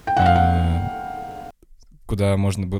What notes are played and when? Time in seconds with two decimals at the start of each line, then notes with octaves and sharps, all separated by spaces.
0.07 G5
0.17 F#5
0.26 F5
0.36 F#5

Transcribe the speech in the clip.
а, куда можно было...